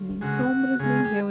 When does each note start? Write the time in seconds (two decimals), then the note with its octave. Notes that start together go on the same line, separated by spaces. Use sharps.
0.21 C#3 G#3 F#4
0.80 C#3 G#3 G#4